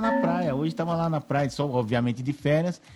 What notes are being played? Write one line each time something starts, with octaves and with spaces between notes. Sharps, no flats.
A#3 C4 C#5